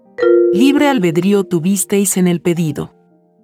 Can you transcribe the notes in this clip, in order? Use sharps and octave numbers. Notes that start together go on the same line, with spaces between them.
F4 A#4 B4